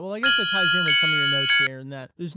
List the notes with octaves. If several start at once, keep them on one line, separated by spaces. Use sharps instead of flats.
F6 G#6 D#7 F#7
G#6 C#7 F#7
G#6 C#7 F#7